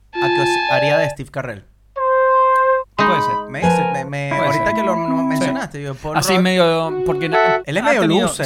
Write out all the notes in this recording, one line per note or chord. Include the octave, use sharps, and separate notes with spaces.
F4 G#5 A5
D5
C5
G#3 D#4 B5
F3 A#4 B4 G#5 A5
E4
A3
C4
F#4
A4 E5 F#5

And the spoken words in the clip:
a que haría de Steve Carrell. Puede ser. Me dice, me, me- ahorita ser. que lo mencionaste, digo, Paul Así Rudd- medio. Porque Él es medio tenido- loser.